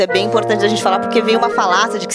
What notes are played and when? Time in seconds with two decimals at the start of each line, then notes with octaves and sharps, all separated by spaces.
0.08 A#2 A#3 B4
0.32 G#4
0.56 G4
0.79 G#2 D#3 G3 A#3
1.15 G#4
1.33 G4
1.43 G#4
1.50 G#2 D#3 G3 A#3 A#4
1.68 B4
1.86 G#4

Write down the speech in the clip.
é bem importante a gente falar, porque veio uma falácia de que